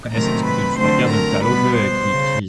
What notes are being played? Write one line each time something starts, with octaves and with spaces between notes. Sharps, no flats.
C3 D#3 F#3 A3 C4 A#4 A#5
B4 B5
D3 F#3 A3 C4 C5 C6
A#4 A#5
B2 G3 B3 B4 B5
C5 C6
C#3